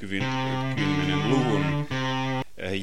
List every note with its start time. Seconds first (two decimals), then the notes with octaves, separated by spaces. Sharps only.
0.20 C3
0.77 D3
1.91 C3